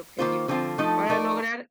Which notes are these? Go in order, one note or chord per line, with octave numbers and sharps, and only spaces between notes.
D#3 A#3 F4 C5
D3 F3 C4 F4 C5
F3 A3 D#4 A4
F3 A3 D#4 A#4 D5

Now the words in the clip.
objetivo, para lograr